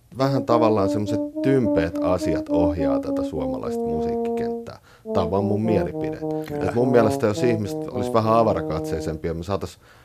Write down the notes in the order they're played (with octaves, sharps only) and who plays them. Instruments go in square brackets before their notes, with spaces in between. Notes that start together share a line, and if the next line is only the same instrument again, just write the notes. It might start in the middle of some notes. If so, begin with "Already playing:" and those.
[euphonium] C#4
D#4
D4
D4
D#4
D4
D4
D#4
D4
C#4
C#4
C4
A#3
A3
G3
F3
D#3
D#3
D3
C#3
E3
D#3
B2
D#3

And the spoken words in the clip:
vähän tavallaan semmoiset tympeät asiat ohjaa tätä suomalaista musiikkikenttää. Tämä on vaan mun mielipide. että mun mielestä jos ihmiset olisi vähän avarakatseisempia, me saataisiin